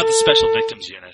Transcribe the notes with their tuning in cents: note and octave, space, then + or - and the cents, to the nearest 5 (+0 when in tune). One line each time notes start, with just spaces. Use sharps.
A4 +30